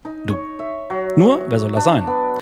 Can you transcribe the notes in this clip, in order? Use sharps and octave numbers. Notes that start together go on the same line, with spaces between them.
D#4
C#5
E5
F#3
D4
B3